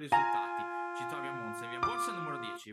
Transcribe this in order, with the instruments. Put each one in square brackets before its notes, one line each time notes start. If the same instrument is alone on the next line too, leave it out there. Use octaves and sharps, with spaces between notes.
[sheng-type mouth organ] F4 [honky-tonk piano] G#5 [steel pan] A#5
[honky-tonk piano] D6